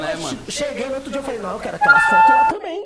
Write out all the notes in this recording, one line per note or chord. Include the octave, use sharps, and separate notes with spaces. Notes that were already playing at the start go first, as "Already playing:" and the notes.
G#5
F6
A5